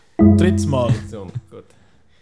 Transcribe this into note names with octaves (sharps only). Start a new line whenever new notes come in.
F#2 G#3 E4